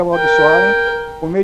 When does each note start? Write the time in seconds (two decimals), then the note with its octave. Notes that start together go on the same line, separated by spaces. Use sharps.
0.14 A#4 G5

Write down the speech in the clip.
amaldiçoarem. Por meio